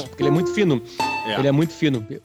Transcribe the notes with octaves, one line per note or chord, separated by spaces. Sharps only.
F4
A5